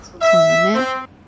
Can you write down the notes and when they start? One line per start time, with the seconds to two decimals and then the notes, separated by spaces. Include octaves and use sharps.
0.22 E5
0.74 C4